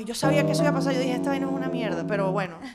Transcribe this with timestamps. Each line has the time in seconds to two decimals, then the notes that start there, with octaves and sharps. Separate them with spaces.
0.23 G2 D#3
0.58 F#2 E3
1.65 F2
1.88 E2
2.01 F#2
2.12 F2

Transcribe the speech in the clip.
Y yo sabía que eso iba a pasar. Yo dije esta vaina es una mierda pero bueno